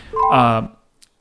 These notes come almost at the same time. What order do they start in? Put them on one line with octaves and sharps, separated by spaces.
A4 C6 B5 G5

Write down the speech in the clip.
啊，